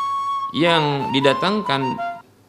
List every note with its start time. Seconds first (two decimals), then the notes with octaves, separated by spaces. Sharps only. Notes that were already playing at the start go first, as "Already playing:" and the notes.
Already playing: C#6
0.66 B5
0.74 A#5
0.83 A5
0.91 G#5
0.99 A5
1.10 A#5
1.21 B5
1.32 C6
1.65 B5
1.81 A#5
1.98 F5